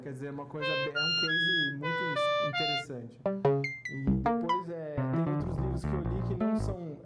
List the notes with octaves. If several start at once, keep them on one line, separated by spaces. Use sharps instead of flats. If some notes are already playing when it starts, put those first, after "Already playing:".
C5
F6
G#6
B4
D5
F5
G3
C#3
C7
B6
C2
A#3
B5
C3
E3
D3
E1
C2
D2
A#1
A#1
A3
G#1